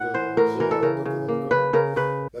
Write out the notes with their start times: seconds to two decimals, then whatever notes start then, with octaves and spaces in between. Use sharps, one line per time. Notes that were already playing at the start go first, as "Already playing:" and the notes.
Already playing: A2 F#5
0.14 E3 C5
0.37 A2 A#4
0.60 E3 A#4
0.71 A4
0.83 C#3 A#4
1.05 C#3
1.28 A#3
1.51 C#3 B4
1.73 C#3 A#4
1.96 C#3 B4